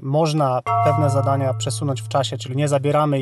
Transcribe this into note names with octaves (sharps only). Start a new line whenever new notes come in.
A2 F5 A#5 E6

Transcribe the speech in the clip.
Można pewne zadania przesunąć w czasie, czyli nie zabieramy